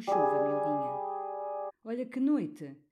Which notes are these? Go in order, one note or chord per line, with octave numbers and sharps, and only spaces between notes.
G3 G#4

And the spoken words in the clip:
chuva miudinha. Olha que noite!